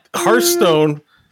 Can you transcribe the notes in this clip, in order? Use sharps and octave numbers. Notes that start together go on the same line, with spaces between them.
F4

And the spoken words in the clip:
Hearthstone